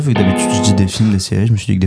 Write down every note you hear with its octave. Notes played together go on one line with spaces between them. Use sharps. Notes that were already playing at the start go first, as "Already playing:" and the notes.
F3 G#3 B3 A4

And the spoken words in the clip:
Vu que d'habitude, je dis des films, des séries, je me suis dit que des